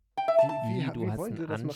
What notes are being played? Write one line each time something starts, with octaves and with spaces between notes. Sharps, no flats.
G5
E5
A5
A5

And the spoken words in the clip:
Wie, Wie, ha- du wie hast einen das machen?